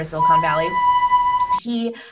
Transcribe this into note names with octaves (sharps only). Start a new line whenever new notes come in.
B5